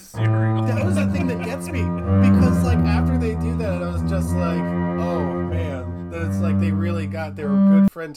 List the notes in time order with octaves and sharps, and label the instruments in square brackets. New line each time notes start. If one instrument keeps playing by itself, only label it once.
[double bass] A2
G2
F2
F2
G2
F2
E2
E2
F2
E2
F2
F2
F2
G2
G3